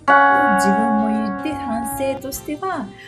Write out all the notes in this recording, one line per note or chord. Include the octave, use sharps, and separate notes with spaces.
C#4 F#5